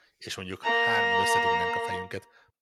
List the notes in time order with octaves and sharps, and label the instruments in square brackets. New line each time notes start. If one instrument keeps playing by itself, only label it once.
[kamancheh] A#3 A#5